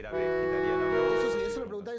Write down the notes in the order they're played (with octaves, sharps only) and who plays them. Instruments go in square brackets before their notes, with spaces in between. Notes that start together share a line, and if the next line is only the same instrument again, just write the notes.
[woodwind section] E3 F#4
[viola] A#4